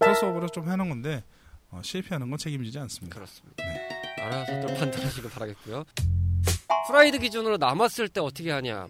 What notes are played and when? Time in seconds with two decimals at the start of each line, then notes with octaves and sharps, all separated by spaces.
0.01 A#4 E5 A5
3.58 E5
3.75 F#4
3.90 A#5
4.03 G5
4.17 E5
4.32 F#5
4.48 C#3
4.68 C4
4.79 C5
4.97 C4
6.70 E5 F#5 G#5 A#5 C6 C#6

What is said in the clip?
크로스오버를 좀 해놓은 건데 어, 실패하는 건 책임지지 않습니다. 그렇습니다. 네. 알아서들 판단하시길 바라겠고요. 프라이드 기준으로 남았을 때 어떻게 하냐.